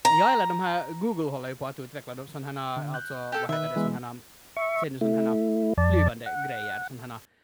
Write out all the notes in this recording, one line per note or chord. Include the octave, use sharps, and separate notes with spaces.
A#5
D3
F#6 G6
G4 A4
D#3 B4 E5
E3 G#3 B3
E5 C#6
A3 E4
F2 D5 A5
F#5